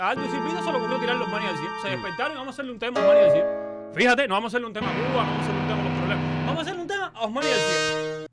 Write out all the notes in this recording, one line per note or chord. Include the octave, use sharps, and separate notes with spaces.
F3 G#3 A4 A#5 D6 G6
A2 C#4 G#4 D5 D#5
D#3 B3
D#3 D#4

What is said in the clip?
A Aldo Silvito se le ocurrió tirar los Osmani García. Mm. Se despertaron y vamos a hacerle un tema a Osmani García. Fíjate, no vamos a hacerle un tema a Cuba, no vamos a hacerle un tema a los problemas. Vamos a hacerle un tema a Osmani García.